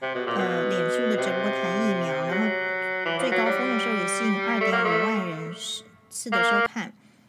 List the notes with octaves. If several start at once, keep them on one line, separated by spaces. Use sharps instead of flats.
C3
B2
A#2
B2
C3
F#3
E3
F3
F#3
G3
A3
A#3
A3
A#3